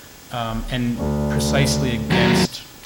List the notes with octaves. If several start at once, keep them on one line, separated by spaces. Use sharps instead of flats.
D2
D#2 F#3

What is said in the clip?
um, and precisely against